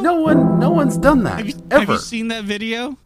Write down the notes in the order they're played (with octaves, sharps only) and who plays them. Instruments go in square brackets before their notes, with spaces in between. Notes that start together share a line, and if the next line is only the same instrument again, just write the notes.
[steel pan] E3 F3 G#3 C4 E4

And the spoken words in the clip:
No one, no one's done that Have you, ever. have you seen that video?